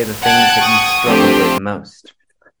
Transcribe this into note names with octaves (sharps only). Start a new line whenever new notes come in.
F#5 G5 A5 F#6 G#6
C#6 D#6
F3 A3 C4 D4 G4